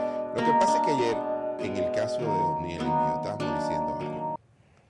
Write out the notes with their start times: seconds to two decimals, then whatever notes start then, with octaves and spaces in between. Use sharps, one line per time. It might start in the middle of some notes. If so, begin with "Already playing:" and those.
Already playing: B2 G#3 B3 D4 D5
0.38 B2 G#3 A#3 B3 A#4
0.68 D4
0.98 B2 G#3 B3 D4
1.59 B2 G#3 B3
2.19 D#3 F#3 A#3
2.78 D#3 F#3 A#3 B3
3.40 D#3 F#3 A#3 D4
4.00 D#3 F#3 A#3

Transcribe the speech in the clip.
Lo que pasa es que ayer, en el caso de O'Neill y mío, estábamos diciendo algo.